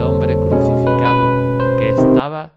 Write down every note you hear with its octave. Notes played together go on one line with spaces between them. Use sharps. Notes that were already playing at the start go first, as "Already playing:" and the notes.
Already playing: F2 D3 G3 A#3 A4 C5 C#5
B2 G#3 C#4
B4
B4
C5
C3 D#3